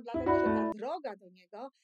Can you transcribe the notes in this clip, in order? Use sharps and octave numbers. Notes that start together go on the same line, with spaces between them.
E4
E4 F#4 D5 B5
A3